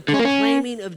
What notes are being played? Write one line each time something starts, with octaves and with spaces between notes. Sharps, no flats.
D3
C#4
A#3
C#4